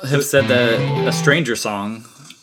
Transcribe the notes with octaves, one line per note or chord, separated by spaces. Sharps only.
A2
B2
C#5
C#3 B4
A4
E3 G4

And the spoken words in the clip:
have said that a stranger song